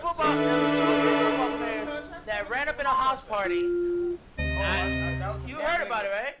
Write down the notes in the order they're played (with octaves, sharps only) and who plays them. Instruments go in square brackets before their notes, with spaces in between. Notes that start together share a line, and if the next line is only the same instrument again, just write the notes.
[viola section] D#3 D4 A4 B4 E5
[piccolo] C6
[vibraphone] F4
[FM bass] D2 [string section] C3 [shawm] D#5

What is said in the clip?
football. There was two or three football Rookie players that ran up in a house party, And who? Oh, I- I, I, that was a you gambling heard about it, right?